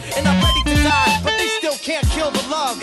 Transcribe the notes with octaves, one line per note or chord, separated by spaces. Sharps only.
F#3
C6
D4
A5
A4